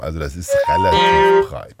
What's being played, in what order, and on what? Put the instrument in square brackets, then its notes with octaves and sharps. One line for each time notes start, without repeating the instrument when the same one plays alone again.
[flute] C#5
A#5
[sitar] F3 G3